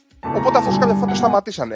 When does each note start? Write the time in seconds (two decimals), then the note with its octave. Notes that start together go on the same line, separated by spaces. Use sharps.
0.23 E2 C#3 E3 A3 A5
0.37 A#5
0.52 A5
0.66 G2 D3 G3 G#5
1.08 B2 F#3 A#3 F#5